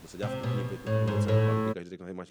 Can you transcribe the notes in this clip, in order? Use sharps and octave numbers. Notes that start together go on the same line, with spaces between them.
C3
B2
A2
G#2
A2